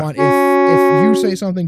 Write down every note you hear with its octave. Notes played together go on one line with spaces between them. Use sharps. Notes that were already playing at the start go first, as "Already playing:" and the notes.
C#4 F#4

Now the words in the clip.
want if if you say something